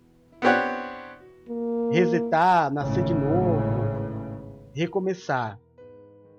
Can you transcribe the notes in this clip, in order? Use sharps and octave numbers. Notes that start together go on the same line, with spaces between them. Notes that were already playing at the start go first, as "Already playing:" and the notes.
B3 C4 D4 G4 C#5 F#5
A#3
G#1 A2 C#3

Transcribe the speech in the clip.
resetar, nascer de novo, recomeçar.